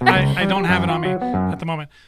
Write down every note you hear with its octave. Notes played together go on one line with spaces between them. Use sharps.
B2
C#2
G3
G4
F#2
F4
F#3
B3
F#2